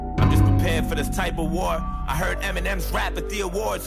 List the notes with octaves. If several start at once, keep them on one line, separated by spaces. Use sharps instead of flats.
G1 D#4